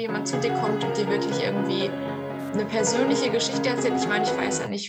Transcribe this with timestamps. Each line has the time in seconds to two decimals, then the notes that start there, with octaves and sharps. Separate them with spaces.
0.08 C#3 F#3
0.33 C#2 G#4
0.49 F#4
0.58 C#3 F#3
0.66 G#4
0.82 C#2 A#4
1.07 C#3 F3 G#3 A#4
1.31 C#2 B4
1.56 C#3 F3 G#3
1.81 F#2 C#5
2.05 C#3 G#3
2.30 F#2
2.55 C#3 G#3
2.79 C#2 B4
2.87 A#4
2.96 G#4
3.04 C#3 G#3 A#4
3.28 C#2
3.53 C#3 G#3
3.77 F2 G#4
3.90 F#4
4.02 D#3 F#3 G#4
4.14 F#4
4.27 F2 B4
4.52 D#3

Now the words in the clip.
jemand zu dir kommt und dir wirklich irgendwie eine persönliche Geschichte erzählt. Ich meine, ich weiß ja nicht,